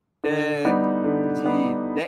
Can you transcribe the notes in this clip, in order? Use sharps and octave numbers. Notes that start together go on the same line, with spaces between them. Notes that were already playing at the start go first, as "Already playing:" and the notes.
D3
G3 B3 D#4
D3
G3 B3 D#4